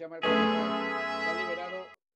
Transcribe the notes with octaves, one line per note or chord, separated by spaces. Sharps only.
F#2 A3 B3 G#4 E5